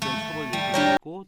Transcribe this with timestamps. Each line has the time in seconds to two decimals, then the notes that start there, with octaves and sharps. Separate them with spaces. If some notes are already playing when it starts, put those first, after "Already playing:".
0.02 A3
0.53 G3
0.74 G3 D4 G4 A#4 C#5